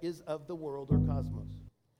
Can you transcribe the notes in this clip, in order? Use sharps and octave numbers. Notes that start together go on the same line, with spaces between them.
G#1 G2 D#3 B3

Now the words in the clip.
is of the world or cosmos.